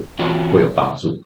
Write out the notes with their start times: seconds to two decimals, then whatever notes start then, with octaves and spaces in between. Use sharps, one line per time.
0.19 E3 C4 C#4 F4 F#4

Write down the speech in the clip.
啊，会有帮助。